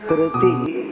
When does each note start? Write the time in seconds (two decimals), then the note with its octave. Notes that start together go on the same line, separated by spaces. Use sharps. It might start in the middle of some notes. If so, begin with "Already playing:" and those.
0.09 D6
0.34 B2 D#6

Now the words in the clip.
கிருதி